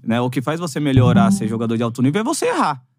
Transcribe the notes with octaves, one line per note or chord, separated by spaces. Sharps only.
A#2
E3
G3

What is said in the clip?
Né? O que faz você melhorar, ser jogador de alto nível, é você errar.